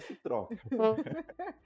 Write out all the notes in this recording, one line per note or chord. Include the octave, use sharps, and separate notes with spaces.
A3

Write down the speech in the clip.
se troca.